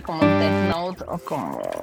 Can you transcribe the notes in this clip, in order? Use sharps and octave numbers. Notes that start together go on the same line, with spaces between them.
G2 G3 D4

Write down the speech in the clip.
Como Death Note o como